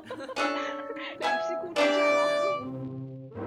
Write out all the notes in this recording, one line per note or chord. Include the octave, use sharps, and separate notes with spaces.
C#4 D4 A4
B3 E5 G#5
E3 D4 G4 D5